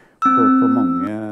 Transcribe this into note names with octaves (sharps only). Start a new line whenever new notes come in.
C4 E6